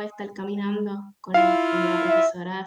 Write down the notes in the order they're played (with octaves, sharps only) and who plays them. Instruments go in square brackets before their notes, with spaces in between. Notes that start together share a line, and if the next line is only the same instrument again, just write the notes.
[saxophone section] E4 F4 [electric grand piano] F5
[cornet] E5